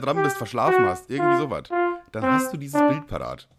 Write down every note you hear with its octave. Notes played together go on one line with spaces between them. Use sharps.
G4
F#4
F4
F4
C4
D4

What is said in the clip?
dran bist, verschlafen hast, irgendwie sowas, dann hast du dieses Bild parat.